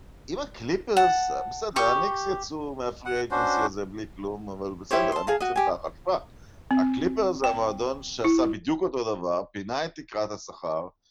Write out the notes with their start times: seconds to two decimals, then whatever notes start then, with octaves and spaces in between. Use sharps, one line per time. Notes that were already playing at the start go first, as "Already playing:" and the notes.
0.97 F#5 A5
1.76 G4 C#6
3.06 F#5
3.31 C#4 D4 F#4 C5
4.91 E4 G4 C5 C#5
5.12 A5 C6
5.27 G#4 F5 A5
5.40 F#4 D#5
5.56 G4 G#5
6.71 C4
7.44 G5
8.24 E4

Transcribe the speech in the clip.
אם הקליפרס, בסדר, הניקס יצאו מה free agency הזה בלי כלום, אבל בסדר, הניקס הם פח אשפה. הקליפרס זה המועדון שעשה בדיוק אותו דבר, פינה את תקרת השכר,